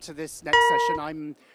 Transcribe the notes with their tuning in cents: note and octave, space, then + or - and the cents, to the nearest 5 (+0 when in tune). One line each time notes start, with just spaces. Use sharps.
A#4 +0 B5 -45